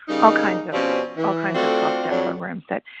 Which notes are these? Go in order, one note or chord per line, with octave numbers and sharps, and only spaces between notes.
C#3 G3 A#3 D#4
B2 F3 G3 C4 C#4
E3
A3 C4 D4 F4 F#4 A4
F2 F#3 D4